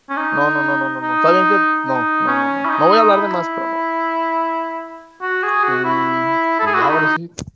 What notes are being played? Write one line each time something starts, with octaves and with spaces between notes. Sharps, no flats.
C#4
D#4
D#4
D#4
C#4
E4
D#4
E4
F#4
G#4
F#4
E4
A4
G#4
F#4
E4
D#4